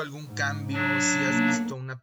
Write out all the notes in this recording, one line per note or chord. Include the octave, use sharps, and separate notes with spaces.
G#2
F#3 D4
B1 A#3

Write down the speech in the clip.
algún cambio, si has visto una